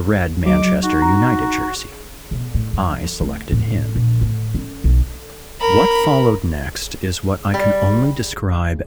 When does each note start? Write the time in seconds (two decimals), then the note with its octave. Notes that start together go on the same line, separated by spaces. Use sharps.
0.46 F#3 D#5 D6
0.83 D#4 F#4
1.02 A#5
2.31 B2
2.54 A2
2.73 F2
3.21 A3
3.52 A2
3.95 A#1
4.21 A2
4.54 C#4
4.84 B1
5.61 A#4 B5
7.54 G3